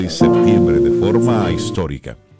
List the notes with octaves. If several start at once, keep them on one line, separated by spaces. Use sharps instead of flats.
A#2 F3 F4
A#2
F3
F3
A#2
A#2
G#2
G#2